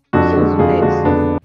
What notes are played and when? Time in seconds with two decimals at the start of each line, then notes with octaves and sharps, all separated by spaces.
0.13 F2 D4 F#4
0.36 D3 G#3
0.59 F2 F4 G#4
0.82 D3 G#3 D4 F#4
1.05 F2 B3 D4